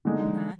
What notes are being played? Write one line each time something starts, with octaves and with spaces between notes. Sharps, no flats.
D3 G#3 D#4